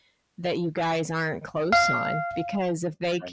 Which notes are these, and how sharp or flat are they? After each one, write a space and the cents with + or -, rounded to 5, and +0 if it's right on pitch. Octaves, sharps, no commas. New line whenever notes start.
F5 -15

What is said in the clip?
that you guys aren't close on because if they Right.